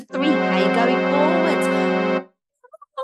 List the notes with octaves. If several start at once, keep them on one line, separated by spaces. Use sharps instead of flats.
F#3 G#3 C4 F#4 C5